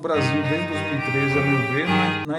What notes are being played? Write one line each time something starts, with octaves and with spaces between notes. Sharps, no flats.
G2 D#3 D#4
D#4
G2 D#3 D#4
G4
F2 C#3
G2 D#3 G#4